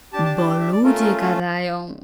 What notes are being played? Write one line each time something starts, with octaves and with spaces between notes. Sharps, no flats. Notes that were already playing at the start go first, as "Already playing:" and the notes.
D4 G4 A5
A5
A5
G5
E5
D5
A3 C#4 F4 A4 A#4
A#4
A4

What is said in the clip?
bo ludzie gadają.